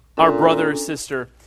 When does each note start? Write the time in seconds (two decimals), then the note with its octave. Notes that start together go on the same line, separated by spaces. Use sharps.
0.17 A#2 C#4 D4 A4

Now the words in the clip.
our brother or sister